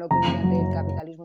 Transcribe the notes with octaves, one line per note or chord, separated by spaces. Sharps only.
F#1 A#5
F#1
F#3
F#2